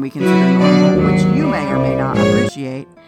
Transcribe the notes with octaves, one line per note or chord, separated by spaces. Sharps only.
F#3 E4 F#4 B4
D3 D#3 D5
D#2 G#2 F#3
G3
C2
A#1 G#2 C#5